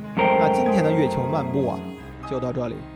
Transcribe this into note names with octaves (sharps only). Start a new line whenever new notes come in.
F#2 A3 A#4 C5 G5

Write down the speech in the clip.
那今天的月球漫步啊，就到这里，